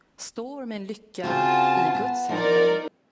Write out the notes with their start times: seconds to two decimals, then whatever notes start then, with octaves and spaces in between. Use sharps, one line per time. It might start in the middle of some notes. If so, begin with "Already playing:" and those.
1.24 C#3 C4 F4 F#4 G#5 A5
1.95 B3
2.29 F3 D#4 A#4 D5